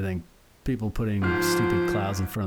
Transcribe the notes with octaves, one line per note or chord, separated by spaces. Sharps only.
G1 G#2 F3 C5 F6